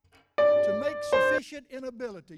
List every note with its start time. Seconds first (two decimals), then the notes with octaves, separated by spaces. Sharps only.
0.38 D5
1.13 C5